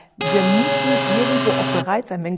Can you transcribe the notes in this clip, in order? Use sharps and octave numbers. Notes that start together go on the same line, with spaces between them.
C3 G#4 C#5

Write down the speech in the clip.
wir müssen irgendwo auch bereit sein, wenn